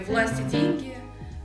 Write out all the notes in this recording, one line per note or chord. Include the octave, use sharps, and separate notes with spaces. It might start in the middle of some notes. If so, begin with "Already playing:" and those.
A3 C4
C3
D#3 G3 A#3 D4